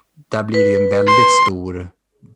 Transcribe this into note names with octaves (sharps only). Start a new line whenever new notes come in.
B4
C6